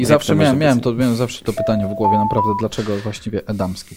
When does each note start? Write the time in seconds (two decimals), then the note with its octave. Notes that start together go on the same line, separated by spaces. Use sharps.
1.57 E5
2.04 A5
2.38 B5